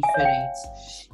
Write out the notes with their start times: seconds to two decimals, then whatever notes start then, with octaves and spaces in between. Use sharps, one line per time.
0.03 G#5
0.09 E5
0.14 C#5
0.20 F5
0.25 G5